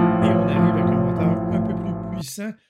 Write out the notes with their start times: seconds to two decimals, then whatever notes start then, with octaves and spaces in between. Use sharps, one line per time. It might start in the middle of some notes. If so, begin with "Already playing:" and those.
Already playing: A1 A2 F3
0.21 A1
0.53 A2 F3
0.85 A1
1.17 A2 F3
1.49 A1